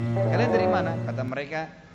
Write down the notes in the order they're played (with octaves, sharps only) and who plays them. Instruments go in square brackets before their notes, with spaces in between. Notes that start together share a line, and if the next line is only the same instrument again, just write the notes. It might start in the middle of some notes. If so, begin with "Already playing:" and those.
Already playing: [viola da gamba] A#2
[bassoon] G3
A2
D3
D#3
[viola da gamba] G2 [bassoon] F#3
[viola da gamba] A#2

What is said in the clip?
kalian dari mana?" Kata mereka,